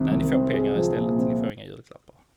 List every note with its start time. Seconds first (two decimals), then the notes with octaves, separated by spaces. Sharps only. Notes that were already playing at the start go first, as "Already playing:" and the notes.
Already playing: C2 C3 D#3 C4
0.11 C2
0.33 C4
0.54 G#4
0.75 F3
0.96 A#2
1.18 C4